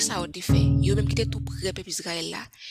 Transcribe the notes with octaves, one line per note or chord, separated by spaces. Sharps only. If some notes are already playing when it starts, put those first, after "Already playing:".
D#1 D#2 C#3